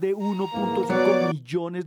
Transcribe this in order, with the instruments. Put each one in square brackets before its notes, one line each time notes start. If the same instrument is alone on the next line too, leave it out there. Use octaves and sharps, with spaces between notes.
[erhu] A#5
[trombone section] G#2 E3 A#3
[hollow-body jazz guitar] F#3 [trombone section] B3 F#4 [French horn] C#5 [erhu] D5